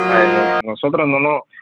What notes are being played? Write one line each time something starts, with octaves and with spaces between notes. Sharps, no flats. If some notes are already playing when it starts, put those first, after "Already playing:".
Already playing: F#3 A#3 F4 A#4 D#5 F#5
F3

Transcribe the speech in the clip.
nosotros no, no,